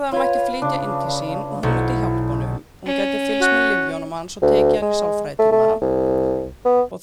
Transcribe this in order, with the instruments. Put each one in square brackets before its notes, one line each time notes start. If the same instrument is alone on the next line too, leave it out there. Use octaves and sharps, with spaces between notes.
[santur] F4 B4 [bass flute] C#5
[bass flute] C#3 [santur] D4
[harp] B1 [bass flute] E4 [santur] C5 C#6
[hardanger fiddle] C#4
[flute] F#4
[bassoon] D2
G#3
A3
A3
C2
B3